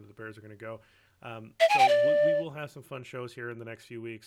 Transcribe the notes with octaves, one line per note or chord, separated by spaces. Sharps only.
E5
G#5
G5
D5